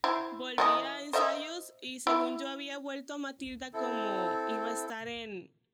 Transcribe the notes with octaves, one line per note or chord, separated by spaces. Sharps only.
E4 C5
E3 G#4 D#5
C5 D#5 E5
E4
C4 E4 A4